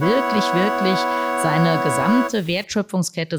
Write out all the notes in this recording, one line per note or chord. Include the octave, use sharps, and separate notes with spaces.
B3 E4 C#5 F#5